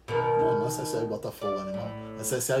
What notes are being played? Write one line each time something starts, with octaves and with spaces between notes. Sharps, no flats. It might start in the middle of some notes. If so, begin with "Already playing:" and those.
B2 D#3 A#4
D5
A2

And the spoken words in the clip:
Não, não é CSA e Botafogo, animal. É CSA